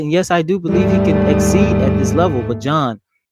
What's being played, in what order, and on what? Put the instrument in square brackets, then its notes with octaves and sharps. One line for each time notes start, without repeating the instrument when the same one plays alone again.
[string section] D#2 G#2 A3 [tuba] G3